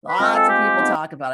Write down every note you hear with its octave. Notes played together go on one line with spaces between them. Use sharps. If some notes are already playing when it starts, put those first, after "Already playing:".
B4
G#3 C4 F4 A#4
A4
G4
B3 D#4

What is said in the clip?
lots of people talk about.